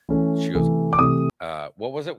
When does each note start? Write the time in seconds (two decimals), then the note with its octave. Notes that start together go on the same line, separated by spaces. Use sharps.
0.09 E3 A3 C#4
0.53 C3 E3 A3
0.93 D6
0.99 C3 E3 A3 D#6